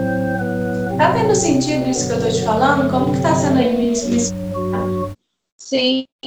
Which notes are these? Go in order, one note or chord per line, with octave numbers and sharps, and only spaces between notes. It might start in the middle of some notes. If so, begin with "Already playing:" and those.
Already playing: A2 F#3 C4 C5
B3 B4
C3 C4
C3 C4
G2 B2 D3 F#3 B3
A3
C3 C4
A3
G2 F#3
F#3 F#4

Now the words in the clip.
Tá tendo sentido isso que eu tô te falando? Como que tá sendo aí me, me Sim,